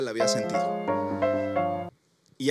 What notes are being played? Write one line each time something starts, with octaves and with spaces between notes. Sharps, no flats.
G#3 C5 E5
F3
C#5 F5
G#3
G2 A#4 C#5
G2
C5 E5
G2
F3 C#5 F5